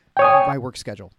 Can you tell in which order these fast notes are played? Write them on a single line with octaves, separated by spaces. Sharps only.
G5 C#5 D#6 G#5